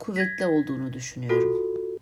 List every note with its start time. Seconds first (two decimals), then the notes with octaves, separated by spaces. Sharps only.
0.16 G#6 A#6 B6
1.29 F4 F#4 A4